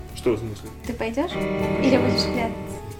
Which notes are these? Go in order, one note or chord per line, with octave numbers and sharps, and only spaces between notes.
D#3 F#3 G3